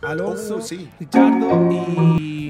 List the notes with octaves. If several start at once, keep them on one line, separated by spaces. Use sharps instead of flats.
A#4
A#3 C#4 F#4 C5 F#5 A#5
F3 F4 D#5 F#5
E3 F#4